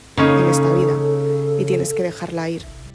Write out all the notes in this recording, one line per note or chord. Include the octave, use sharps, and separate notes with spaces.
C#3 A#3 C#4 D#4 A4